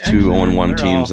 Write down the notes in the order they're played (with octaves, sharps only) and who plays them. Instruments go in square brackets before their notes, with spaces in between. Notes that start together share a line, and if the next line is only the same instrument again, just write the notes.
[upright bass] D1